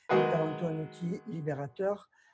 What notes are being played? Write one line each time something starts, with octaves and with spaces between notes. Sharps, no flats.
D#3 F#3 G#3 F#4 G#4 B4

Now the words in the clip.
C'est avant tout un outil libérateur.